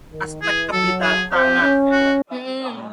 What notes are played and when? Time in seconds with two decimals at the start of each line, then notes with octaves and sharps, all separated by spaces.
0.12 D#3
0.42 E3 G#4
0.72 F#3 A4
1.02 G#4
1.31 C4 G4
1.61 C#4
1.92 F#4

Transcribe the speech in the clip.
aspek kebidatangan. Hmm.